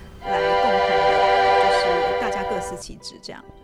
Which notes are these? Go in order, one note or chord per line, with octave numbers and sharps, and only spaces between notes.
G4 B4 D5 F5 G5 B5